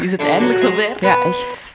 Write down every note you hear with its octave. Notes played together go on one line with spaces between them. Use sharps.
D3 D4
F#3 F#4
F#4
G#3 G#4
B3 B4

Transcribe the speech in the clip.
is het eindelijk zover. Ja, echt.